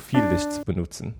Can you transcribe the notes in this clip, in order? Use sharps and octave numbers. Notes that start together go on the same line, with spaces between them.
D4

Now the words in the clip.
viel Licht zu benutzen.